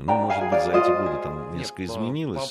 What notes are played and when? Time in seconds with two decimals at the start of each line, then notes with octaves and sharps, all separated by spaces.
0.08 D4 G5 A#5
0.30 F5 G#5
0.41 G#4
0.52 D5 F5
0.73 F4 C5 D#5
1.06 G#4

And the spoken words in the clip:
Ну, может быть, за эти годы там несколько Нет, изменилось.